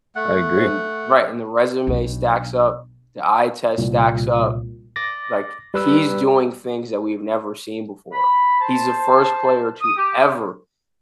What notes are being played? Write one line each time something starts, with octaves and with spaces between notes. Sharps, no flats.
A3 F#5
B1 D4
C2 A#2
D6 A6 A#6
G3 B4 E6
B5
C5 A5
D#6
G4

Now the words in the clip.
I agree. And, right. And the resume stacks up, the eye test stacks up. Like he's doing things that we've never seen before. He's the first player to ever,